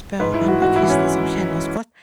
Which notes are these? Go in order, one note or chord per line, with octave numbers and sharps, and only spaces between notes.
G#2 B4
E4
E3
F#4
G#2 F#4
E4
E3
C#4